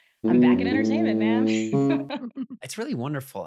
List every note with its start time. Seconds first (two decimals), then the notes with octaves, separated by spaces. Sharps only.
0.24 A2
0.30 B2
0.54 F#2
0.71 G#2
0.77 A2
1.73 C#3